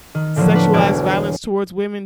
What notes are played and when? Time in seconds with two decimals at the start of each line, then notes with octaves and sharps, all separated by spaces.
0.15 D#3
0.36 A2 D3 F3 F#3 A#3
0.55 D4 B4
0.73 E1 B1 D5 F#6 G#6 D7
1.11 C7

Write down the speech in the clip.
sexualized violence towards women.